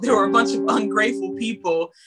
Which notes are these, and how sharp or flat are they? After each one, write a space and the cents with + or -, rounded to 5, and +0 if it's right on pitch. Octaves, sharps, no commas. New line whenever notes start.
G3 +0 C#4 +0 G4 +0